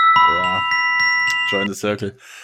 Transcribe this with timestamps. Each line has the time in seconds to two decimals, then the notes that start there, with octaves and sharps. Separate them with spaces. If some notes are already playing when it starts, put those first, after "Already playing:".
Already playing: E6 B6
0.16 B5
0.44 F7
0.71 B6
1.00 B6
1.27 F7